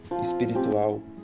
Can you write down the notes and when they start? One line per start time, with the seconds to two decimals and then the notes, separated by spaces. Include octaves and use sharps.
0.11 F3
0.55 C4 G4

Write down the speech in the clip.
espiritual